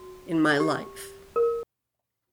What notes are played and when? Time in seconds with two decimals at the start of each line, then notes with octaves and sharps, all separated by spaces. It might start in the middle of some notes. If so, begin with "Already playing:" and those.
Already playing: F#4
0.60 G4
1.36 A#4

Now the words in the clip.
in my life.